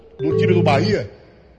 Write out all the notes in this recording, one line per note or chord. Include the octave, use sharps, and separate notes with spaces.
G4
A2 E3 G3 A4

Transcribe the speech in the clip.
do time do Bahia.